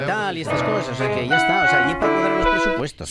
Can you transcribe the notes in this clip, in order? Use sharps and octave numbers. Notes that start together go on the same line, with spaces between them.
C3 E3 D4 D#4
G#3
E4 F#5
C#4 F4
D3 E4
B4